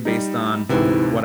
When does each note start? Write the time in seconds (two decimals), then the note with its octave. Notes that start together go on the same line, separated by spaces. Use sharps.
0.05 G3 D#4
0.69 D2 G#2 C3 E3 E4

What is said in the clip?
based on what